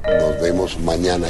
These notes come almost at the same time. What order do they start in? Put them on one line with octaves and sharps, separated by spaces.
D#5 A#4 D5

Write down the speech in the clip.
nos vemos mañana.